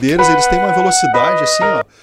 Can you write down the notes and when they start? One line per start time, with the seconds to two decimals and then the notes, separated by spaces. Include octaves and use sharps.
0.19 B4 F#5 B5
0.67 F#5
1.14 B4 D#5 B5
1.61 A#4 A#5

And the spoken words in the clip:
deles, eles têm uma velocidade assim, ó,